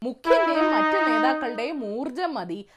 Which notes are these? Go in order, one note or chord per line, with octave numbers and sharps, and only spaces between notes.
E4
D#4